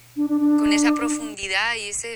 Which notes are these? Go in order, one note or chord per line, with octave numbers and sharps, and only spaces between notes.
D4
D4
D4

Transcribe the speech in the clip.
con esa profundidad y ese...